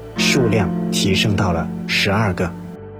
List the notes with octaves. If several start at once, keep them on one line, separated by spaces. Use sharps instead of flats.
F3 A3 D#4 F#4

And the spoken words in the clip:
数量提升到了十二个。